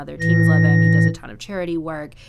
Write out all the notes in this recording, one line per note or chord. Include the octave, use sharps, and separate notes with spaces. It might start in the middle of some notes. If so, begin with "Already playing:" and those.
A2 E3 A#6